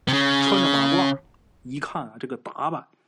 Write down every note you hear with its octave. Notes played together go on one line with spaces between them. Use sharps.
C3
C#3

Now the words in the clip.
穿着马褂，一看啊，这个打扮。